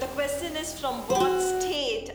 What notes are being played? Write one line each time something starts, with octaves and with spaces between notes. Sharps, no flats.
C5
G4
F#4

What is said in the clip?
the question is from what state